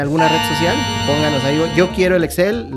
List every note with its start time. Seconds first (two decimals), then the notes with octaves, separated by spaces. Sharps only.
0.19 A1 G2 A#3 A5 F#6
1.59 D2